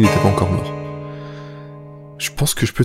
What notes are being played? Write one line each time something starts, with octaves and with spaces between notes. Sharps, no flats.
D3 G#3 B3 C5 C#5 D#5